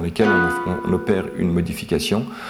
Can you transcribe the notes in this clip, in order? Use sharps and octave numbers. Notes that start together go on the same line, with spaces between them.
B3 C#4 F4 B4 F#5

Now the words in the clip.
lequel on, opère une modification